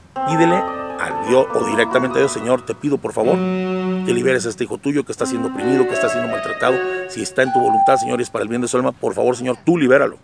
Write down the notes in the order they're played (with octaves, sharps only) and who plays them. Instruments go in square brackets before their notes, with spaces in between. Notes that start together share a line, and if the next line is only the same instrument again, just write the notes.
[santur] C4
A4
D#5
D5
G#5
A4
B4
A#3
E4
F#4
D#6
E5
[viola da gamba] F#3
[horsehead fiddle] C4
D4 F#4
C#5 E5
D#5
F#4 C#5
[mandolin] G5 G#5 F#6